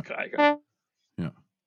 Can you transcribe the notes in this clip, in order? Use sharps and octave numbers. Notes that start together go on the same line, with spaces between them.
D4